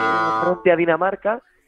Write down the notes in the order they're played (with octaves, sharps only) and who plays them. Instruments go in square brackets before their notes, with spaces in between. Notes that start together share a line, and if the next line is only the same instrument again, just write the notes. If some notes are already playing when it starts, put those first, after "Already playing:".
Already playing: [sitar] A2